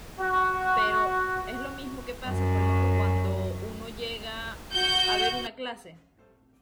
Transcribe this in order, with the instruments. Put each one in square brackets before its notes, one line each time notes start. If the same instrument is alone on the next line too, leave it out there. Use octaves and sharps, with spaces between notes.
[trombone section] F#4
[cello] F#2
[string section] F#4 G6